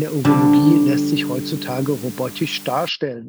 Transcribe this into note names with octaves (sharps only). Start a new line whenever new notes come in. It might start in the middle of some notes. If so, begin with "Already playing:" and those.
D3 F3 G3 D4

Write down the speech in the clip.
der Urologie lässt sich heutzutage robotisch darstellen.